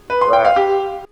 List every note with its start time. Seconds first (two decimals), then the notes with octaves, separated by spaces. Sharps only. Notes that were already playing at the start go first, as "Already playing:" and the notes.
0.10 B4
0.21 C6
0.33 G5
0.45 F5
0.56 G4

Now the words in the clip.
و